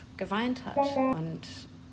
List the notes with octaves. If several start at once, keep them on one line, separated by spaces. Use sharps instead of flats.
C#4
C4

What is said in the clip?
geweint hat. Und